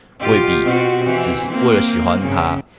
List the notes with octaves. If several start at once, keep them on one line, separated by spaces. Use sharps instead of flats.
B2 F4 G4
B2 C4 F#4
E3 C4
A#3 C4
C#3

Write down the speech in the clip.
会比只是为了喜欢他，